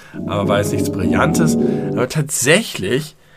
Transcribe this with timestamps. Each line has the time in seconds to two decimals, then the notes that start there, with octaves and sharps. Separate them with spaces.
0.13 G#1 G2 E3
0.42 G1 G2 E3 G#3 C#4
0.72 G2 G3 C#4
1.02 E1 E2 B2
1.31 B1 A#2 G#3 B3
1.60 G1 G2 G3 B3